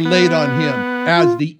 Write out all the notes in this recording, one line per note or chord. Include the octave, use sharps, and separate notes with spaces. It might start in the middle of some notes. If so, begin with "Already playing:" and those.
B3
F4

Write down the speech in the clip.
laid on him as the